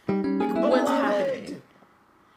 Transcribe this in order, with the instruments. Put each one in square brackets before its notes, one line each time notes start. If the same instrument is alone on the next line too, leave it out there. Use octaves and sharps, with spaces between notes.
[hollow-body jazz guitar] G3 [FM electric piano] D#4
[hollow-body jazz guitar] G3 [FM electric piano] C#4
[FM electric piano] A#3 [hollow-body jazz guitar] G#4
[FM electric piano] B3 [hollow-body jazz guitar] E4
[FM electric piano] C4 [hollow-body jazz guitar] G#4
[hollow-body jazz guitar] C#4
G#4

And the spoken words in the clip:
Like what's happening